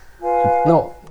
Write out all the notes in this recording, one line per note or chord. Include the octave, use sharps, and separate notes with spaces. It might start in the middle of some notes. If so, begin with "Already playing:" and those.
F4 B4 F5 G#5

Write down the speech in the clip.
Ну,